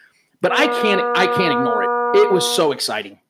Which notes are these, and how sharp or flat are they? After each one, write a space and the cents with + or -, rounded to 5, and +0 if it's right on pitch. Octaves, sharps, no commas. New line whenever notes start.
B3 -45